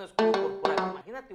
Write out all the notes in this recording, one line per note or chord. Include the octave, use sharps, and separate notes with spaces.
A3
G3
G3
F#3